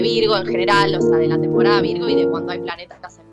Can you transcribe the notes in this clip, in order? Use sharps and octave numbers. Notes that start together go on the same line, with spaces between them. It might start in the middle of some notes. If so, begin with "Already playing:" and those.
Already playing: D#3 A#3 F4 A#4
D#3
A#3 F4 A#4
D#3
A#3 F4 A#4
D#3
A#3 F4 A#4
F3
C#4 A#4
F3